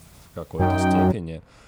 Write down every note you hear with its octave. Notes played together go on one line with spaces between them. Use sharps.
F#2 C#4 D#4 G5